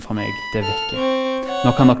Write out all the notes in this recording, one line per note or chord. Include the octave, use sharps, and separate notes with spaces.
B5
A4 F6
C4 C#6
C#5 F#5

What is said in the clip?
fra meg, det er vekke. Nå kan dere